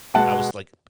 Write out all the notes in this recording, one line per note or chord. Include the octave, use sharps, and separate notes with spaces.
B2 G#3 B3 F#5 A5